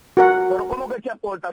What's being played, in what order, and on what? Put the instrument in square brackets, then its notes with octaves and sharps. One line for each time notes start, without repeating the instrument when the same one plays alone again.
[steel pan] F#4 A#4 F#5